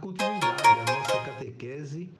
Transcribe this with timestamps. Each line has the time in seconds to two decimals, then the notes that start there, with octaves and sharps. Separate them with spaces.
0.19 G#4 C5 D#5
0.42 F4 A#4 C#5
0.58 D#5
0.64 F4 A#4 C#5
0.87 G#4 C5
1.05 F5
1.08 G#4 C5 D#5